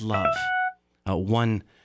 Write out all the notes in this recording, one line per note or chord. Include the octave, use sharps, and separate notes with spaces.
E5
E5
F#5